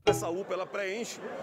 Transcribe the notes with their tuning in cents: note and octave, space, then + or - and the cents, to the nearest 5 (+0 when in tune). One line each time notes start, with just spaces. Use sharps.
E4 +0 G#4 -45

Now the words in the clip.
Essa UPA ela preenche